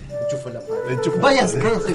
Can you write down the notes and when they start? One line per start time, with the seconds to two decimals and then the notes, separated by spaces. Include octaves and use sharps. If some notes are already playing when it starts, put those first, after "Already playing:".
0.10 D5
0.67 A4
0.76 B4
0.98 A4
1.20 A4
1.42 G#4
1.64 A4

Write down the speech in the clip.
Enchufo en la pared. Vaya,